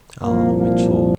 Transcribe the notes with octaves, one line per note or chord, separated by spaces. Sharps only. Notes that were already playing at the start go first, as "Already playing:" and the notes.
C2 A#2 F3 A#3
A#3